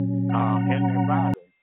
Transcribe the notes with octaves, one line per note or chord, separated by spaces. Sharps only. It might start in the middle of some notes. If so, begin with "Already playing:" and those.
Already playing: A#2 F#3 C#4
F#5 A#5